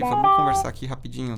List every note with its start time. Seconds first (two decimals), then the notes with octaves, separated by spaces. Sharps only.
0.01 B3
0.12 G#4
0.24 G4